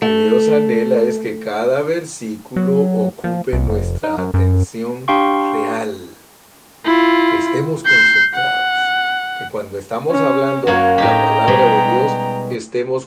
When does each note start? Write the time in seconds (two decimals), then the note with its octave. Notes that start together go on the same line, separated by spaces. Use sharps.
0.02 A3
2.56 F#3
3.24 F3
3.53 C2
3.69 F1
4.04 D#4
4.18 F#2
4.34 F#2
5.08 D4 G4 F5 G5 C6 C#6
6.85 E4 F4
7.85 G6 C7
8.34 F#5
10.11 C#4
10.67 F#2 A#3 F#4 C#5
10.98 A2 D#4 G4 G5 A#5
11.48 B2 G3 G#3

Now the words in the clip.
que Dios anhela es que cada versículo ocupe nuestra atención real, que estemos concentrados, que cuando estamos hablando la palabra de Dios estemos